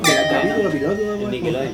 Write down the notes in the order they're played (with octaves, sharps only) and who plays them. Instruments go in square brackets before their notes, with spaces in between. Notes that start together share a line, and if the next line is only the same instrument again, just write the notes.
[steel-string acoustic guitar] D#5 G5 [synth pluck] D6 A6 B6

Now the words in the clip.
Del capítulo piloto de Bob Esponja.